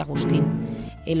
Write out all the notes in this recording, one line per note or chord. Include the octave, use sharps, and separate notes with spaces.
A#2 C#3 E3 A3